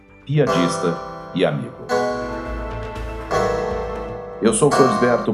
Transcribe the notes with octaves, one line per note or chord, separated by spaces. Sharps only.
C3 E3 G3
B2 G#3 B3
G2 D#3 F#3 A3
C3 F3 A#3 D#4 F#4